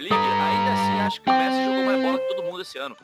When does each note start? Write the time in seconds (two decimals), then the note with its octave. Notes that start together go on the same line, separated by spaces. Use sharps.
0.11 G3 A4 B4 A#5
1.28 C4 C5 G5 D6